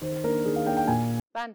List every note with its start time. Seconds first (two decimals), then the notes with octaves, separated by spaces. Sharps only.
0.01 D#3 C5
0.24 A#3 D4 A#4
0.45 D#3 G#4
0.56 F5
0.66 A#3 D4 G5
0.77 G5
0.88 A#2 G#5